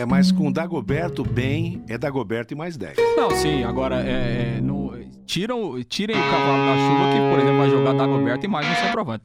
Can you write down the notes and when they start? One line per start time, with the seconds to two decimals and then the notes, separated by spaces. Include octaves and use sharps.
0.10 F#3 G3
0.89 C#3
1.24 B1 A2
1.74 B3
2.98 A#4
3.30 C2 F#4
6.14 C#3
8.63 A#3 B3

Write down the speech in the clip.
É, mas com o Dagoberto bem, é Dagoberto e mais 10. Não, sim, agora é, é, no- tiram, tirem o cavalo da chuva que, por exemplo, vai jogar Dagoberto e mais um centroavante.